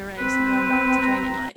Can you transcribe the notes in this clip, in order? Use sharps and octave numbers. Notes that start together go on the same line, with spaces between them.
C4 B4
A#5